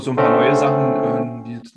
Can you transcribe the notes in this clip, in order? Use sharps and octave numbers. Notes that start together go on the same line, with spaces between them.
D3 A3 C4 C#4